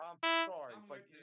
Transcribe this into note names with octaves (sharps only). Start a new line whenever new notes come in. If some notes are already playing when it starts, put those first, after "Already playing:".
E4